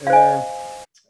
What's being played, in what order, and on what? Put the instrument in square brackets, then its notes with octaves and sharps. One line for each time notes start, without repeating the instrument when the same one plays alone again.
[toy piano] F5
C5
G#5
D#5